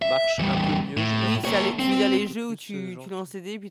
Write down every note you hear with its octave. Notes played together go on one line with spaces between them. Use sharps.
E5
E2 G3
A2
A#3 C#5
C4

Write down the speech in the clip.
Marche un peu mieux, j'ai Oui, l'impression. les- tu veux euh, dire a les jeux où tu, tu lances les dés, puis